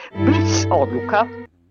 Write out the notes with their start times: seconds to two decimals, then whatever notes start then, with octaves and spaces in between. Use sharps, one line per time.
0.12 G2 G3 E4 A4
0.66 B3 A#4